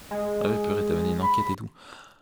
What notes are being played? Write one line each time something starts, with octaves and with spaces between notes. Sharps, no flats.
G#3
B5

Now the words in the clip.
Ah ouais, purée, t'as mené une enquête et tout.